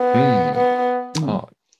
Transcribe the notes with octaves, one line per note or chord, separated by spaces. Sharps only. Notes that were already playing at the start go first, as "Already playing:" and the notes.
Already playing: B3
B3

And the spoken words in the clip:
嗯，哦，